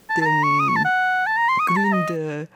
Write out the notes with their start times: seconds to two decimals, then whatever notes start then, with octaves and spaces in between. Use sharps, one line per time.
0.10 A5
0.22 A5
0.26 A#5
0.43 C#6
0.60 D#6
0.68 C#6
0.76 A5
0.85 F#5
1.26 A5
1.37 A#5
1.49 C6
1.60 D#6
1.68 C#6
1.77 A5
1.84 A#5
1.93 D#5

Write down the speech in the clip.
dem Gründer